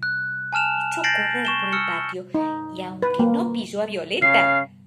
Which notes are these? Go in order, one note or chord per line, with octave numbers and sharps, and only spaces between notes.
F#6
G#5 A5 F6 E7 F7
G6 A6 A#6 C7 D7 F#7
C#6 E7 G7
E6 F6 C#7
D#4
B4
A#3
C#3 F5 C7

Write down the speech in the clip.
Echó correr por el patio y aunque no pilló a Violeta,